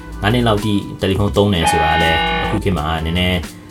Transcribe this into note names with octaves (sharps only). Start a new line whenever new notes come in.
F3 G#5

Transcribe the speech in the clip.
9နှစ်လောက်ဒီတယ်လီဖုန်းသုံးတယ်ဆိုတာလည်းအခုခေတ်မှာနည်းနည်း